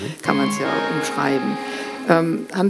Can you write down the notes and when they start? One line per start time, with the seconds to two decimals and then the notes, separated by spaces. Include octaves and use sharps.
0.25 D3 G#3 C#5 C6
0.64 C4 C#4 D#4 A#4 G#5
0.95 G#4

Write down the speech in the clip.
mhm. ja umschreiben. Ähm, haben